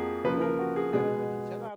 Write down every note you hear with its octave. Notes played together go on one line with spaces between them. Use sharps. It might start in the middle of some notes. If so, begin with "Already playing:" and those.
Already playing: F2 F3 A#3 F#4 G#4
C#3 F3 A#3 B4
A#4
F#4
G#4
B2 G#3 B3 G#4